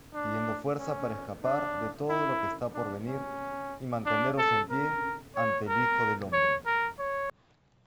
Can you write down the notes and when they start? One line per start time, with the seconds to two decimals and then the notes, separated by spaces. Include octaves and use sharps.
0.14 D4
0.79 C#4
1.44 D4
2.09 E4
2.74 D4
3.07 C#4
4.06 D4
4.38 A4
4.70 A#4
5.36 C#5
5.68 A#4
6.33 C#5
6.66 A#4
6.99 C#5